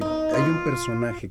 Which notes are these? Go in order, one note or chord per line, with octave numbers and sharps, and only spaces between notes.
D#4
F4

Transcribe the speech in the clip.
eh, hay un personaje